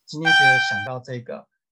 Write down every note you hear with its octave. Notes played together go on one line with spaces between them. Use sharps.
G5